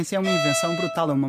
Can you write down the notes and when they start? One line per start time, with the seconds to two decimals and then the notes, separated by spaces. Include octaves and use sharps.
0.25 E5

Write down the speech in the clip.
em si é uma invenção brutal, é uma